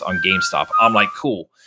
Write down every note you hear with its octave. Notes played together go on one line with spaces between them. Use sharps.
G6
F6
D#6
D6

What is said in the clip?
on GameStop I'm like cool